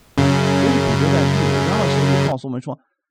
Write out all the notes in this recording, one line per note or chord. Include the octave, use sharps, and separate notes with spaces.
F#2 C#3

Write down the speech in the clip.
所以彼得在第五章的时候就告诉我们说